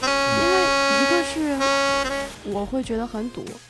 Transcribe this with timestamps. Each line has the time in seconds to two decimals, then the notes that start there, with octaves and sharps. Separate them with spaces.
0.02 C4
0.07 C#4
1.60 C#4
2.04 C4
2.10 C#4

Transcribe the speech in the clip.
嗯因为一个是我会觉得很堵，